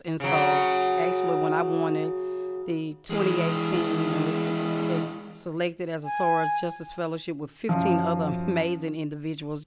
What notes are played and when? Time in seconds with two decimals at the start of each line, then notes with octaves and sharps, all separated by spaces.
0.20 C#3 F#3
3.10 E3 G#3
6.05 G#5
7.69 F#2 F3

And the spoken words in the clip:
And so, actually, when I wanted the 2018 and was as selected as a Soros Justice Fellowship with 15 other amazing individuals.